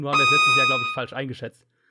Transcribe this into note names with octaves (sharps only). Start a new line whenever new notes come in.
D#6